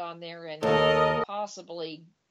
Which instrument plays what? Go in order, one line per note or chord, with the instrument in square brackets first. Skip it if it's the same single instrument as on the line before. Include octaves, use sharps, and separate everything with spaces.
[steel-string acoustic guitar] D#2 [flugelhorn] A4 [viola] A#4 D#5